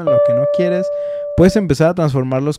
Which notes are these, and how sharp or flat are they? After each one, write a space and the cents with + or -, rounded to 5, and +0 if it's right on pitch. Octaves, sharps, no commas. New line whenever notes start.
D5 -15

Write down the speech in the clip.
en lo que no quieres, puedes empezar a transformarlos